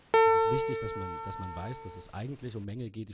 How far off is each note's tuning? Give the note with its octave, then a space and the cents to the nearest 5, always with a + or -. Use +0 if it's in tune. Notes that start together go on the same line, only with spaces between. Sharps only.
A4 +30